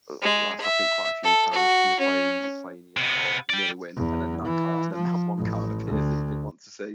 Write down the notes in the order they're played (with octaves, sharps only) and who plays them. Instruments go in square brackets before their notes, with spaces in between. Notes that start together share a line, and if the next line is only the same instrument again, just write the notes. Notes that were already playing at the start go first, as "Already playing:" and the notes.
[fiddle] G#3
E5
A4
F#4
C#4
[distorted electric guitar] C3 B3
G4 D5
[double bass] E2
E3
F3
A1
D2